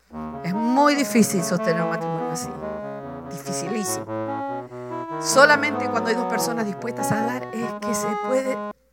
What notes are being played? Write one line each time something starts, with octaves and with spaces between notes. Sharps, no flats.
D#2
C#3
D#4
B3
G#3
C#3
A3
A3
E3
E3
B3
D#2
G#3
C#3
E2
C#3
C#3
F#4
A2
A2
C#4
B2
B2
E4
D#3
A3
G#2
B3
F#3
B3
E3
C#3
B2
C#4
B2
F#4
G#3
G#3
G#4
G#3
G#3